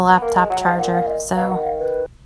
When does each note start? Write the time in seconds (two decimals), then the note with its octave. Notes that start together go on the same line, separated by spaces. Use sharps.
0.08 B3
0.22 A#3
0.35 G#3
0.50 F#3 F#5
0.65 G#2 F5
0.79 A#2 F#5
0.93 F5
1.06 D#5
1.35 B2 F5
1.49 D#3 F#5
1.64 F5
1.78 B4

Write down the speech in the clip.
laptop charger. So